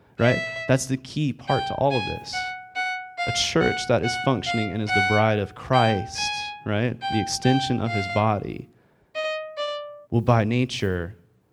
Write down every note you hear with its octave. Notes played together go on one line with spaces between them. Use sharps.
E5
G5
G#5
F#5
F#5
F5
F#5
F#5
F5
F#5
G5
G#5
G5
G5
F5
D#5
D5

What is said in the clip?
right? That's the key part to all of this. A church that is functioning and is the bride of Christ, right? The extension of his body, will by nature